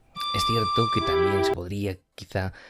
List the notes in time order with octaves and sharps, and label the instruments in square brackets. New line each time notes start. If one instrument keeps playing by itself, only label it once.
[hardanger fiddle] D6
[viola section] E4 G4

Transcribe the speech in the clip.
Es cierto que también se podría quizá